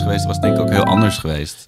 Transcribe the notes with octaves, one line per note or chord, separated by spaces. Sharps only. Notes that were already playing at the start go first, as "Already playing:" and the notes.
Already playing: F#2 D3 F3 F5
A2 F#3 A3 C4 E5
G5
B5
E6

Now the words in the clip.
geweest, was het denk ik ook heel anders geweest.